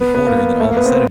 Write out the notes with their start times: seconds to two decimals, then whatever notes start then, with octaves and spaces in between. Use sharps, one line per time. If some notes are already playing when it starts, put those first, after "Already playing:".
Already playing: B3
0.15 B3
0.27 A#3
0.60 A3
0.69 A#3
0.77 B3
0.86 C4